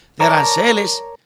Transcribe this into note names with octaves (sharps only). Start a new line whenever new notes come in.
A#4 C#5 D5 A5 A#5